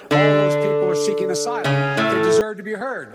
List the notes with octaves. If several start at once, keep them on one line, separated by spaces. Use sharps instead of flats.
D3 D4
C#3 C#4
A2 A3